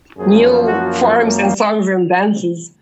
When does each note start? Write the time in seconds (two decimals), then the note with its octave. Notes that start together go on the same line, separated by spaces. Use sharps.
0.17 F#2 F3 A#3 G#4
0.66 F#4
1.16 F#2 F3 A#3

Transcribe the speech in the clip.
new forms and songs and dances.